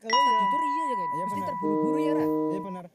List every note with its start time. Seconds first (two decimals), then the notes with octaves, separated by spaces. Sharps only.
0.10 B5 B6
1.63 D#3